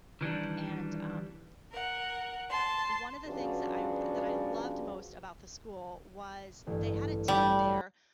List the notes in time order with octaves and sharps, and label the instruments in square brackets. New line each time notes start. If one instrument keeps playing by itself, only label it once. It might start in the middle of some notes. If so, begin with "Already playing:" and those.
[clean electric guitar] D#3 E3 G3 D4
[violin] A#4 F#5
A5 C6
[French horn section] G2 C#3 F3 B3 D4 F#4
[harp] A1 G2
[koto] G3